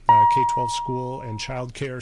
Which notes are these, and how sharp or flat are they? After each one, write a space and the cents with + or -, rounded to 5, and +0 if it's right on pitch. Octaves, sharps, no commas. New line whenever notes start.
A#5 +30